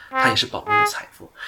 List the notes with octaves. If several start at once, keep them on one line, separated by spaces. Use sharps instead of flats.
C4
G#4